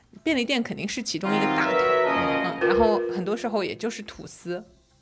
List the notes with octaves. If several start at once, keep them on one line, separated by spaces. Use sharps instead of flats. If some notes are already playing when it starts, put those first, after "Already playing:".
D#3 F#3 G3 C4 D#4 F4
F#4 A#4 B4 C#5 E5
F#1 F#2 C#3 F3 A#4 D#5
F4 A#4 B4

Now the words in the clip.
便利店肯定是其中一个大头，嗯然后很多时候也就是吐司，